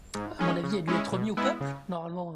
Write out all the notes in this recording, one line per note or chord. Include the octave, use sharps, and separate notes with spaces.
G#2
D#3 G#3 C#4
C#3
G#3 C#4 E4
B2
G#3 B3 E4
C#3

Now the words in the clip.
À mon avis, a dû être remis au peuple, normalement.